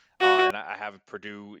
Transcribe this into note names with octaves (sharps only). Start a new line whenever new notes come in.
F#4